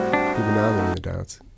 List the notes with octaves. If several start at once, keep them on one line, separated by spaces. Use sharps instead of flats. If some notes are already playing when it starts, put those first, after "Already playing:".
Already playing: A2 G3 C4 F#4
D4
D#4
A3 F#4